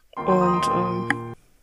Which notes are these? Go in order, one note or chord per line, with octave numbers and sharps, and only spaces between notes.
D#2 D#3 A#3 F4 G5 C6
G5 C6
A#5 D#6
G5 C6
A#2 A#3